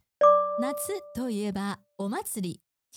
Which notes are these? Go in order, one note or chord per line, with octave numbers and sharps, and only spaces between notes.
D5 D6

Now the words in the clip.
夏といえばお祭り。